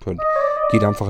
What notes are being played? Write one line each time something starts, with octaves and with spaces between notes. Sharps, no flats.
D#5
C#5
D5
D#5
D5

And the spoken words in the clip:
könnt. Geht einfach